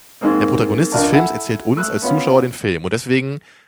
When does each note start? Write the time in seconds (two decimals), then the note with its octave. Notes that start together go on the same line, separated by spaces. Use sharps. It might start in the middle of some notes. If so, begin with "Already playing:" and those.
0.21 G#2 D#3 G#3 A#3 C4
0.92 C#2 D4 F4 A#4 D5 A5
1.12 E4 A4 F#5 G#5
1.76 A3 E6 F#6
2.02 B3 C#4 F4